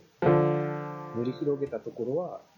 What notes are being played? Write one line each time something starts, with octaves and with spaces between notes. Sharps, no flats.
D3 F3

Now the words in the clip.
塗り広げたところは、